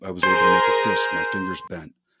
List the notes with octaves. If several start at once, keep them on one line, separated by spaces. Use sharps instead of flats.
G#4 A#4 C5